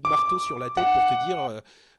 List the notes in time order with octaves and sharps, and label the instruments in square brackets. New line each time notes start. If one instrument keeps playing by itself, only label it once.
[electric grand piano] D6
F#5